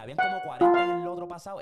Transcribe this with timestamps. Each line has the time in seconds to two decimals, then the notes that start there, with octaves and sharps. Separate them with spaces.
0.19 F#5
0.61 F4
0.74 F5